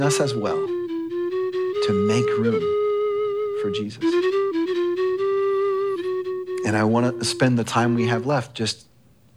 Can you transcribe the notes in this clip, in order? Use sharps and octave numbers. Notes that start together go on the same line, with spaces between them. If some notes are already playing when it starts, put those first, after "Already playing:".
G4
G#4
G4
F4
E4
F4
F#4
F#4
G#4
A#4
A4
G#4
E4
F4
F#4
G4
E4
F#4
F4
F#4
G4
F4
F#4
F#4
F#4
E4
F4
F4
F#4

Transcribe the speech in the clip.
us as well to make room for Jesus. And I want to spend the time we have left just